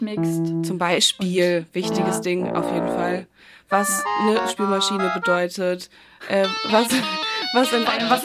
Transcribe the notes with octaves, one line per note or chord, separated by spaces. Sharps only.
E3 E4
E3 A3
A#1
D5
G#4 A#5 C6
A#3 F#4 C#5
G3
E5 F5 G#5 D#6
A#4
A4
A#3
F3
D#4
A4
F#5
D#4
C#4
E3